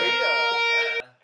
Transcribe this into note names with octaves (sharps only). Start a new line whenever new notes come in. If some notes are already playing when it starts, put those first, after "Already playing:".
Already playing: A#4